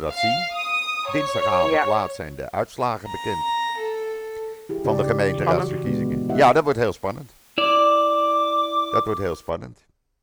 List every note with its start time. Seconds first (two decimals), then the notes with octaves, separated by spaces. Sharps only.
0.12 F5
0.53 D#6
1.09 C#5
3.08 A#5
3.79 A4
4.69 E4 G4 G#4
4.84 C#3 D4 D#4 G4 D5
5.38 E3 F#4
5.84 A#2 D3 G#3 B3
6.29 E4 G4 D#5 E5 F#5
7.58 E4 D5 D6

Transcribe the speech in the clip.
dat zien. Dinsdagavond Ja. laat zijn de uitslagen bekend. Van de gemeenteraadsverkiezingen. Ja, dat wordt heel spannend. Dat wordt heel spannend.